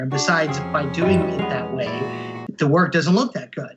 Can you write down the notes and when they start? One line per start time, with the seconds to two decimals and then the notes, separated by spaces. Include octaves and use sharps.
0.12 D4 F#4
0.47 F2 C4 C#4 G#4 F5
1.02 E3 G3 F#4 D#5
1.39 G#3 B3 F7
1.86 A#2 E4 F#4 D5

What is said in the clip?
And besides, by doing No. it that way, the work doesn't look that good.